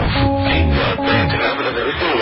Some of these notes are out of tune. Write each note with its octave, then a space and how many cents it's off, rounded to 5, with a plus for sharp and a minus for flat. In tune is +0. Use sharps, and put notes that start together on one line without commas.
C#4 -5
C#4 +5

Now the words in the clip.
over één je wel voor de rusting,